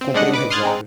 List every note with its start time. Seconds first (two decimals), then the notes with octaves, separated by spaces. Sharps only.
0.01 C4
0.14 G3 G#3 D4 D#5 F#5
0.33 B4 D6
0.50 C6 D#6 F6 F#6 G#6 A6
0.63 G#3 C4 D#4